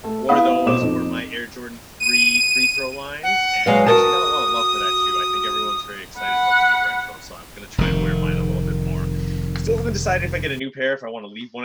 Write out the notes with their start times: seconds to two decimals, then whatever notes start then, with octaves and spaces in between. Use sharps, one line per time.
0.04 A3 A4
0.29 B3 E4 F5 B5 D#6
0.66 B2 C5 D6 E7
0.81 F2 D#4
2.00 D#7
3.23 F#5
3.66 F#3 G#3 B4 F5
3.87 F#4 A#4 A5 D#6
6.19 F#5 B5
7.78 F1 D#3